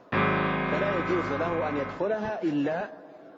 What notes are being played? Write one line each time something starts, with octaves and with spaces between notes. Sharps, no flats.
G#1 G#2 F#3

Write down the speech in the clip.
فلا يجوز له أن يدخلها إلا